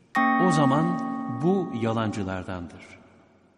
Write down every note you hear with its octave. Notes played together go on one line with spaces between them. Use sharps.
A#3 C#4 G5 C#6 D#6 A#6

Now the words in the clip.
O zaman bu yalancılardandır.